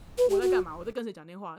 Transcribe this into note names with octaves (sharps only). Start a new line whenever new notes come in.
B4
G4
F#4